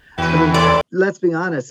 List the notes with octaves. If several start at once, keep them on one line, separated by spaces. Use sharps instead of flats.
E2 F#4 B4 G5
C4 E4 A4 D5 C6